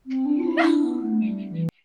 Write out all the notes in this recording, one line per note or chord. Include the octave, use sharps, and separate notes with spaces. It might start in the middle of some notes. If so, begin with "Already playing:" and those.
C4
D4
F4
E4
D4
B3
A3
G3
E3